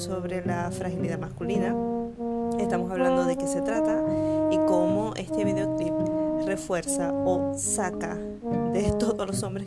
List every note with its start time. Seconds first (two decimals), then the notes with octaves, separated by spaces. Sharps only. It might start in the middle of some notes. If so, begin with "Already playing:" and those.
Already playing: F3
0.63 F#3
1.41 A#3
2.18 A#3
2.97 C4
3.35 C#4
3.74 D#4
5.30 D#4
6.86 C#4
7.65 G#3
8.42 A#3
8.81 G#3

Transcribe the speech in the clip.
sobre la fragilidad masculina. Estamos hablando de qué se trata y cómo este videoclip refuerza o saca de todos los hombres